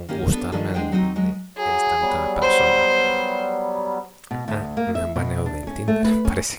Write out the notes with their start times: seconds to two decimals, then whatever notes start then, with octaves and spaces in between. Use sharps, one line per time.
0.09 D#3 A#3 C#4 G4
0.32 B3 D4 A4 B4
0.52 D#3 F3 G#3 D4 G#4 A4
0.74 G#3 D4 G#4 C5 F#5 G5
0.92 F#3 C4 D#4 F#4
1.16 F#3 G#3
1.57 F#3 G#4
2.01 F#3 G3 B3
2.42 C5
4.31 B2
4.48 D2
4.77 A#3
4.95 E5
5.16 B2
5.46 D4
5.67 C#4
5.88 A3
6.05 B4
6.25 C#4